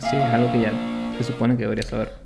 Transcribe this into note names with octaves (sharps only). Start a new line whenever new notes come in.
A#3 E5 F5 G#5
A#3 D4 F4 A4 F5
C#4 A#4